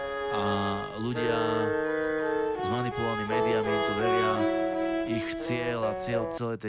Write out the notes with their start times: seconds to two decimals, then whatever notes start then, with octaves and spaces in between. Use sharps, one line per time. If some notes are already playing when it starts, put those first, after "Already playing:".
Already playing: C#3 G#4
1.14 D#3 A4
1.87 B4
2.23 A4
2.58 F#4
2.94 G#4
3.30 E3 A4
3.66 E3 G#4
4.03 F#3 F#4
4.38 E4
4.75 E4
5.10 E4
5.39 D#3
5.46 E3
5.82 F#3
6.12 F#3
6.18 E3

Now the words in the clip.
a ľudia s manipulovanými médiami im to veria. Ich cieľ a cieľ celej